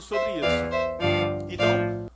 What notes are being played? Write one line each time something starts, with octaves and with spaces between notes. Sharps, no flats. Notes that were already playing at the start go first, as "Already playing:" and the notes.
C5 E5
E2 E3 D5 F5
C5 E5
G2 D3 F3 D5 F5
A2 F3 D5 F5